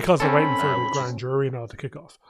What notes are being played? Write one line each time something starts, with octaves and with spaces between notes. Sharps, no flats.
C4 C#4 A4 B5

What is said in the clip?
because they're waiting for uh, the grand is, jury and all to kick off.